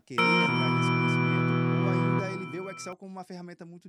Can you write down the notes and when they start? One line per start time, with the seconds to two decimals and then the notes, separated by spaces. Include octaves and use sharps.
0.18 F3 A#3 A#4 E6 D7
0.48 B2 E3